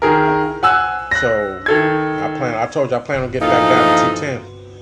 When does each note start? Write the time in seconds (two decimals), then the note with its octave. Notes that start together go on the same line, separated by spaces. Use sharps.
0.02 D#3 G#4 A#4
0.63 F#5 G#5 E6 F#6
1.11 F#6 A#6
1.66 D#3 A4 G#6
3.41 A#2 E3 F3 D#4 F4 A4